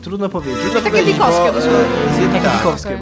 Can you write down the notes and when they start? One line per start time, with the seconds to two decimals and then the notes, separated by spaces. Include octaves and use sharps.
0.38 D4 B4 E6 G#6 A#6 B6
0.82 F3 A3 G4
1.11 D#5 A#5 F#6 C7
1.44 A#2 B3 C4 F4
1.86 D3 F3 A#3 B3 D4
2.28 E5 G#5 B5 D#6 E6 C#7